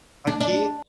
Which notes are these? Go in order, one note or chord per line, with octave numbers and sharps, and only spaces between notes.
D4
D4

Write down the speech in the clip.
Aqui